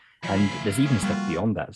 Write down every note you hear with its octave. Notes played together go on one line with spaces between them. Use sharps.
A#2 E3 F3 A#4 C#5 G#5 B5
C#3 A3 E4 F5
A3 A#3 C#4 G#4
F3 G3 A#3 F4 F#4